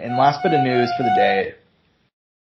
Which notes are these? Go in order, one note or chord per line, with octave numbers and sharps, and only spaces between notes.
F#5
F#5
F5
F#5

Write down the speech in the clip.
And last bit of news for the day.